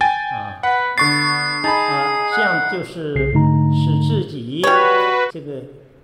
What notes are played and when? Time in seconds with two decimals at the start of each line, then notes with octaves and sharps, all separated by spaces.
0.01 G5 G#5 A6
0.63 B4 F#5
0.98 D3 B3 C#6 A6 C7
1.64 D#4 G#4 A5 B5
2.33 F#5
3.15 B1 C#3 G#4 C7
3.33 G#2 D3 A3 D#4 A#5
4.63 G3 F#4 B4 C#5